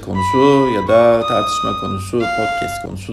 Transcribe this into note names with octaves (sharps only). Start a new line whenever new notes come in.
B5
C#6
D#6
F5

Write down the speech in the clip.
konusu ya da tartışma konusu, podcast konusu